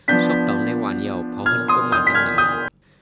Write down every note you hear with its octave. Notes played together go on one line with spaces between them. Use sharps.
F3 B3 D4 G6 B6
F6 G#6
C6 D#6
D#6 G6
B6
F6 G#6
D#6 G6